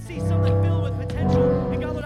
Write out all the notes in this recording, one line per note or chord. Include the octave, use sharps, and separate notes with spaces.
G2 E3
F#1 F#2 E3 B3 C4